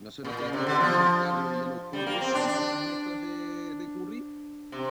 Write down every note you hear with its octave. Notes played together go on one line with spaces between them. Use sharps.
A#2
A#2
C3
D3
F3
G3
A#3
C4
D4
D4
C3